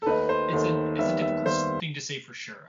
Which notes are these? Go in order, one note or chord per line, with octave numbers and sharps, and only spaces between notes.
A4
D#2 D#3 A3 D#4 B4
C5
D#2 D#3 A3 D#4
D#2 D#3 G3 B3 E5
E5
D#2 D#3 G3 B3 C5